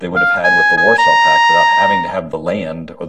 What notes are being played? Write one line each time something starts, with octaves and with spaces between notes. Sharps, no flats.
F5
G#5
G#5
A#5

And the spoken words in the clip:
they would have had with the Warsaw Pact without having to have the land or